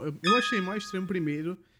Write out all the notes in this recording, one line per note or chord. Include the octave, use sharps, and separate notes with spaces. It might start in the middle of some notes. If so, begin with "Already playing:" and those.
D#6 G#6 A6